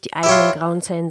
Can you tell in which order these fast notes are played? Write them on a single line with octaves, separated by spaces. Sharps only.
E4 G4 C#5 F4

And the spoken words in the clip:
die eigenen grauen Zellen